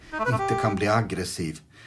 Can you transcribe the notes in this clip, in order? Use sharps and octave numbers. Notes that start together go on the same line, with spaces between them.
D#4
A3
B4
A3
G4